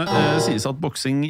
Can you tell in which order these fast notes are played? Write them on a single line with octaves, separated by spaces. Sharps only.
G3 A#2 F#2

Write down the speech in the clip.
eh, sies at boksing